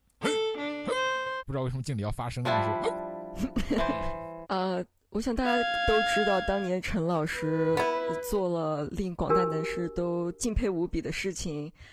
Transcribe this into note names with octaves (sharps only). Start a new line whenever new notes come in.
A4
D4
C5
F3 G3 D4 E4
E3 C5
F5 G#6
B4
B3 E4
D4 F#4 G4 A#4 G#5 E6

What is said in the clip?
哼哼，不知道为什么敬礼要发声，但是哼呃，我想大家都知道，当年陈老师呃做了令广大男士都敬佩无比的事情，